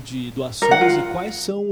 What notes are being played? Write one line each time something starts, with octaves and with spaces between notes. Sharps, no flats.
A#4
F#5
F4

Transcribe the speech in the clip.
de doações e quais são